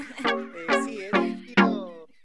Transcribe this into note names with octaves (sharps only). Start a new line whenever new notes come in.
A#3 C#4 G4 C#5
A#3 C#4 G4 C#5
G3 A#3 C#4 F4
G3 A#3 C#4 F4